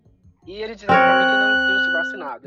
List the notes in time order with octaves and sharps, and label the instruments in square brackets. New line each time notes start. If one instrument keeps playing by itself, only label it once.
[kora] C4 A#4 C#5 [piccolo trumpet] F#6